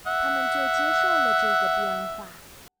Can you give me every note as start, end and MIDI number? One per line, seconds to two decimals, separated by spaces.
0.07 2.27 76
0.07 2.27 78